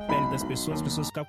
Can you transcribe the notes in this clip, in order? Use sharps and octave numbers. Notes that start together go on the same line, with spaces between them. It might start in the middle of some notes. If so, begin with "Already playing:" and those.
Already playing: G#3
B1 B5
B1
D#2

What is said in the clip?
pele das pessoas, as pessoas ficavam